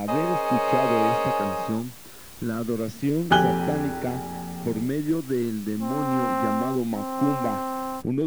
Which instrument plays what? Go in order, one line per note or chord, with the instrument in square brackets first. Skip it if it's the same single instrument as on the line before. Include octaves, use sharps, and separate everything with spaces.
[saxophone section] C#4 G#4 A#4 C5 C#5 D#5
[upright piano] F1 A#1 G4 G#5 F#6 G7
[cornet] C4
C4